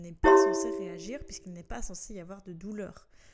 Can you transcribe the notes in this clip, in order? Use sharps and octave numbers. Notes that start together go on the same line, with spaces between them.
E4 G4 C#5 E5 C6